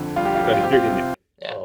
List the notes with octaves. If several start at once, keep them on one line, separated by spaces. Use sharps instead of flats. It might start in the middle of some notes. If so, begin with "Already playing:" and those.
Already playing: F2 D3
G3 F4
G4
F2 F4
G4
F4
C4 G4
F4
C3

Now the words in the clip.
det gør det virkelig nemt Ja.